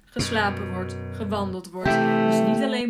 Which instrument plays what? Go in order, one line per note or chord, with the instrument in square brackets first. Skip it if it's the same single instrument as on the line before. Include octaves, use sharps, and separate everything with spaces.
[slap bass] F#2 B2
[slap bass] C3 E3 [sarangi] A3 [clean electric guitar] G4 E5